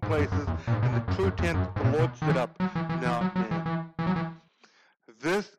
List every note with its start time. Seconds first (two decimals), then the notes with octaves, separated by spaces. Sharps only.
0.02 G#2
0.18 F#2
0.32 F#2
0.47 E2
0.67 A#2
0.72 G#2
0.83 B2
0.92 A#2
1.08 F#2
1.23 F#2
1.39 E2
1.54 F#2
1.76 G#2
1.84 A#2
1.99 B2
2.22 D#3
2.30 E3
2.60 F#3
2.75 E3
2.89 E3
3.06 E3
3.21 F#3
3.36 F#3
3.51 E3
3.66 E3
3.99 E3
4.07 F#3
4.16 E3